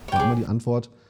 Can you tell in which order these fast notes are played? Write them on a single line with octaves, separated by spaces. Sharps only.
C#5 G5 D6 G#4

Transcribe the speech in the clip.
War immer die Antwort,